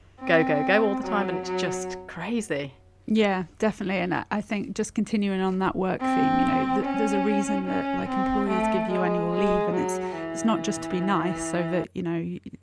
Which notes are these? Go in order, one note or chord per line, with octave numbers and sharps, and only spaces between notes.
C4
F#3
F#3
C4
C#4
C#4
C4
A3
G#3
G#3
F#3
E3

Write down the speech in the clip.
go, go, go all the time and it's just crazy. Yeah, definitely. And I think just continuing on that work theme, you know, th- there's a reason that like employers give you annual leave, and it's it's not just to be nice so that you know